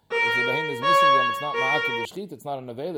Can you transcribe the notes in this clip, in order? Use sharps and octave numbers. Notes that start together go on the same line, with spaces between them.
A#4
C#5
A#4